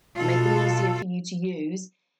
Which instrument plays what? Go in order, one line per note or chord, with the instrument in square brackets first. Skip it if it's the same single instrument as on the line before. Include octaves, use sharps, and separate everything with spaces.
[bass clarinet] B2 [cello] F4 A4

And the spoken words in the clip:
and make them easier for you to use